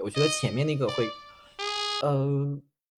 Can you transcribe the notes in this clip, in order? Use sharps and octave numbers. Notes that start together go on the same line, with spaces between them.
D#5
D5
G#4